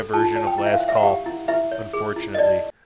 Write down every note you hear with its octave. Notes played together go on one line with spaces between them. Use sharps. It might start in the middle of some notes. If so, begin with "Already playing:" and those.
Already playing: A4
F4 A5
A5
C#5 A5
G5
E4
E5
F5
C5
E5
F#5
G4 F5
E4
E4 E5
C#5
G#4
E4
D#5
D#4 D5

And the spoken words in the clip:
version of Last Call. Unfortunately,